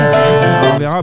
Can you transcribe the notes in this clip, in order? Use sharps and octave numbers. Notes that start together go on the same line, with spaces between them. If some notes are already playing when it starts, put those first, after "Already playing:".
Already playing: D3
A3
F3
G4